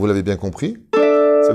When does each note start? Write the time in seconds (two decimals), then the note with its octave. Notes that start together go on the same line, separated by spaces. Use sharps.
0.93 A4
0.96 D4
0.99 D5
1.02 E5